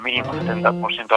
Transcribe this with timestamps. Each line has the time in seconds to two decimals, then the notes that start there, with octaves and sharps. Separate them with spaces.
0.16 C3
0.24 C#3
0.32 D#3
0.41 F3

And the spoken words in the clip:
mínimo 70%